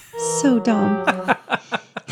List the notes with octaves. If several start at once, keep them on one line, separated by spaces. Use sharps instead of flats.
E3 A#4
F#3
G4